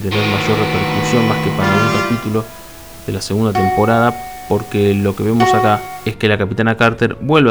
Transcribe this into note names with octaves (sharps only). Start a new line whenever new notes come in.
A2 D#3 F#4 B4
G3 F4
F#4
F#4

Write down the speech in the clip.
tener mayor repercusión más que para algún capítulo de la segunda temporada, porque lo que vemos acá es que la capitana Carter vuelve